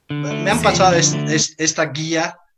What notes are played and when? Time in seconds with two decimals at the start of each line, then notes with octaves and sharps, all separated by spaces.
0.10 D3
0.31 A3
0.51 E2
0.72 F3
0.93 D3
1.13 A3